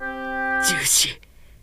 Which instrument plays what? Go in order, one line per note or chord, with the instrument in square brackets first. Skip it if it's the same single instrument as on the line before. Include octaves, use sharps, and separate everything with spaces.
[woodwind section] C4 G4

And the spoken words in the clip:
「重視